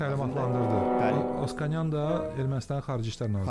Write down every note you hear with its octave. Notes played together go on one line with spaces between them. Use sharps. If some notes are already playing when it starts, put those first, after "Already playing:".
G#2 D#3 G3 B3
F#3 F#4
D#3 D#4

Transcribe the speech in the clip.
Təlimatlandırdı. Bəli. Oskanyan da Ermənistanın Xarici İşlər Naziri.